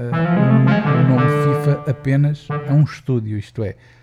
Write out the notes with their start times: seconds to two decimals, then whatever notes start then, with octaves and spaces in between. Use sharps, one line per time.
0.12 E3
0.25 F3
0.37 G#3
0.50 A3
0.66 F3
0.72 G#3
0.85 D3
0.94 E3
1.16 D3
2.49 D3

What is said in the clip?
o, o nome FIFA apenas a um estúdio, isto é,